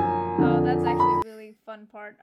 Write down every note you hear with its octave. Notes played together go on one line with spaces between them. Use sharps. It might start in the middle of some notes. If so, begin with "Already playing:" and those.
Already playing: F#2 F3 G#5 A#5
F2 D3 F3
A#5
B5